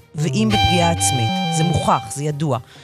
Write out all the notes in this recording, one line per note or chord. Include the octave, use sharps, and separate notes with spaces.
D3
C3
B2
A2 G5
G2
A2
F#2
G2 G5
A2
F#3
E3
D3